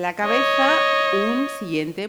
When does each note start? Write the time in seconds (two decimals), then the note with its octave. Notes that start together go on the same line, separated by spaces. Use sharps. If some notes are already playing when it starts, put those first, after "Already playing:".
0.24 C#5 D#5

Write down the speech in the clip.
la cabeza un siguiente